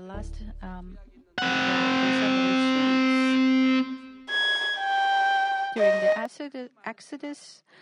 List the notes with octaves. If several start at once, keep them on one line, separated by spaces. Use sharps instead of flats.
D1
C4 F#5
G#6
G5
D#5